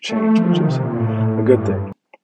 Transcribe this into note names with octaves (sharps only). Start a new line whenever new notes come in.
A3
A3
F3
D#3
C3
A#2
A2
G2